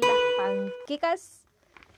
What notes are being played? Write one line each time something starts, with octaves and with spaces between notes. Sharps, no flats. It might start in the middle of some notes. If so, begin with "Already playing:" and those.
B4